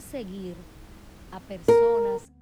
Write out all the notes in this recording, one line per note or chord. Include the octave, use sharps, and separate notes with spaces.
A#4